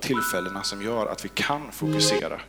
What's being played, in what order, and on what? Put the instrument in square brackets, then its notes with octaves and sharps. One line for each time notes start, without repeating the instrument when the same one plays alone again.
[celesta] B5 E6 F#6
[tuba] D#3 [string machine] G#4 C5